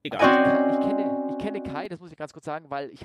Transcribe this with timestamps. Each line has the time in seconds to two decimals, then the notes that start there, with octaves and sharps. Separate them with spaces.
0.19 C4 C#4 F#4 D5 D#5 G#5